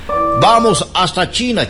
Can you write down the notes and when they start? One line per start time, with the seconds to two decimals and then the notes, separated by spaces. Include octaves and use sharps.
0.09 D5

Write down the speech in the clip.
Vamos hasta China.